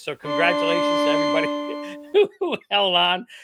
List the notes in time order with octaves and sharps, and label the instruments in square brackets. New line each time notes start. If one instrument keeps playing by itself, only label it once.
[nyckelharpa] D4 C6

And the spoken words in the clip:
So, congratulations to everybody who held on,